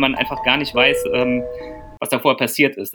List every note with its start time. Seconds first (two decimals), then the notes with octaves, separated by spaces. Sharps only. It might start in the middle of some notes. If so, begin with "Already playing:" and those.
0.17 A5
0.37 E5
0.75 B4
1.21 D#5
1.61 D#4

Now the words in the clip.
man einfach gar nicht weiß, ähm, was da vorher passiert ist.